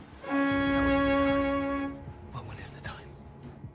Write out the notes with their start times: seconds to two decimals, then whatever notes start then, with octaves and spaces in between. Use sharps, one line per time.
0.26 C#4 C#5